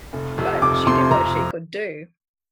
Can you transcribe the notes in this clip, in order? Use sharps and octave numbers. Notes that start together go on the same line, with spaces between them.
F1
F2 C3
F1 D6
F2 C3 C6
F2 A#5
F3